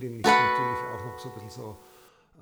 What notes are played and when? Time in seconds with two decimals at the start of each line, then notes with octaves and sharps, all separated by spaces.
0.24 F#4 A4 B4 F#5